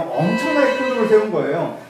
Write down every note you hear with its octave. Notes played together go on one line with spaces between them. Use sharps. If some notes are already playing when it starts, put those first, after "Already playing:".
C5 B5